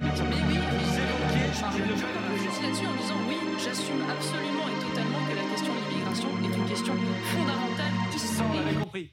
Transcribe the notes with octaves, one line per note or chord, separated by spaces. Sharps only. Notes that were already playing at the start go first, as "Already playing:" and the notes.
Already playing: D#2 D3 F#3 A#3 D#5 F#5
G5
A5
A2 G3 C4 D#4 A5
C6
C6
D3 G3 C4 D#4
A#5
A2 F#3 A#3 C6
A#5
F#2 D3 A3 D#4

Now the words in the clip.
Mais Mais simplement, oui, vous mais- mais évoquiez je- Marine je- Le je Pen à conclus l'instant. juste là-dessus en disant oui, j'assume absolument et totalement que la question de l'immigration est une question fondamentale, Ça, on historique l'avait compris.